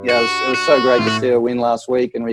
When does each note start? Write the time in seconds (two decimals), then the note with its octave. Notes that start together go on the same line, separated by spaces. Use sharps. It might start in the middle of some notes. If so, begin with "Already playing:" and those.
Already playing: G2
0.10 F#4
0.54 F#4
0.98 A2 F4
1.07 F#4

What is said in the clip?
Yeah, it was, it was so great to see her win last week and we